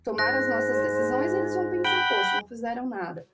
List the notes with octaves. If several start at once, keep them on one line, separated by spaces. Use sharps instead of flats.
G#2 C5 F#6 A#6
F#5 G5 B5 D7 G7